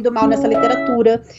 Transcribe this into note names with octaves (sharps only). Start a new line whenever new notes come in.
C#4
E5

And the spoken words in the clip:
do mal nessa literatura.